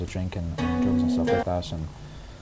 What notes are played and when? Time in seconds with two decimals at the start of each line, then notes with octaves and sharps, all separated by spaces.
0.58 B3 C#4
1.27 A#3 C4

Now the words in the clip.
with drinking and drugs and stuff like that, and